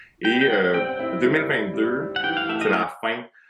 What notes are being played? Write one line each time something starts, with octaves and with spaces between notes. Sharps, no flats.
G3 G5
G5
G3 F#5
C4 G5
E4
G3
E4
G3
G3
F#5
E3 G5
F5
A3 E5
D#5